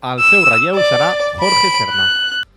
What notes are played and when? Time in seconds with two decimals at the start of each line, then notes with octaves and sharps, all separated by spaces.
0.20 E6
0.75 D5
1.41 B5 D7
1.90 F#6